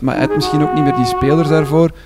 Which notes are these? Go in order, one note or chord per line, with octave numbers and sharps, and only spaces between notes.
D#4
G#4
F#4
G#4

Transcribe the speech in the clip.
Maar hij had misschien ook niet meer die spelers daarvoor.